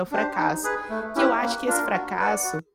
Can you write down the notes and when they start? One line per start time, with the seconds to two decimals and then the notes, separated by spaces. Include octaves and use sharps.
0.12 D4 G4 C5
0.38 D#4
0.64 G#4 B4
0.90 A3
1.15 C#4 E4 G4 B4
1.42 A#3
1.67 D4 F4 A#4
1.93 F#4
2.19 B4 D5 F#5
2.44 F#4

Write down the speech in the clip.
ao fracasso. Que eu acho que esse fracasso